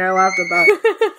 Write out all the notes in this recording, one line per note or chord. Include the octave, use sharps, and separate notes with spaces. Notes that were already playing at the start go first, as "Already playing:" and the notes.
B6
C7
C#7
C#7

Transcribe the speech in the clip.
I laughed at that.